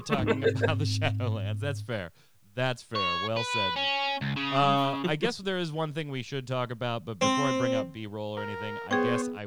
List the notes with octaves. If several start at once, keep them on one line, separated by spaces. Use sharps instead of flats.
G#2 C4
C#5
B4
C#4
C#2
C#3
C4
A#4
B3 G#4 C5 C#5 G5